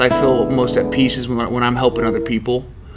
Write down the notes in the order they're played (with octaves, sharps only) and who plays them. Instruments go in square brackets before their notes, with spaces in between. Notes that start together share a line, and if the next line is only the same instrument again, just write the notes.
[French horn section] D3 G#3 B3 [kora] E4
[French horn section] E4 A#4